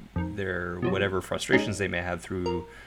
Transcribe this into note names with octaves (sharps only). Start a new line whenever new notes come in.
F2 D#3
B2 F3 F#3
G#3 C#4 D#4
A#4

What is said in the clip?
their whatever frustrations they may have through